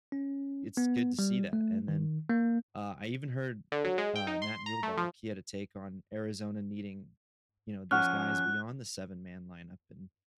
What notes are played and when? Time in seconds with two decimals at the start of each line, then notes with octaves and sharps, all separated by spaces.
0.12 C#4
0.77 B3
1.19 G3
1.53 A3
1.88 D#3
2.29 A#3
3.72 D3
3.84 F#3
3.98 G#3
4.16 G5
4.27 D#4
4.42 C6
4.66 A#5
4.83 A3
4.98 F3
7.91 F3 C#4 F#5 C#6 F6 F#6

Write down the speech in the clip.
it's good to see that. And then Uh, I even heard uh, Matt Muehlebach. He had a take on Arizona needing, you know, those guys beyond the seven man lineup and